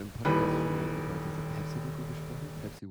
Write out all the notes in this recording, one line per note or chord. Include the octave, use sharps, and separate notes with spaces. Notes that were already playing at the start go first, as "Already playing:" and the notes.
D#1 D#2 E3 B4 B5